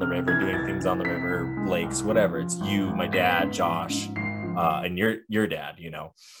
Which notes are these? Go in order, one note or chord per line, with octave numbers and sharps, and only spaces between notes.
C3 F6
E3 G#6
G#6
C2 A6
E3
C3 B6
C2
G#3
C2
F3
F3
G#1
G#1
B3 B6
G#2
F3
G#2
G#1 C7
F3